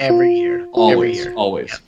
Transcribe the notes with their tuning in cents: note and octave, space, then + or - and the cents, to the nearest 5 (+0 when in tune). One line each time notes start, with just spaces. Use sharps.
F4 +5
F4 +30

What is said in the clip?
every year. Always, every year. always.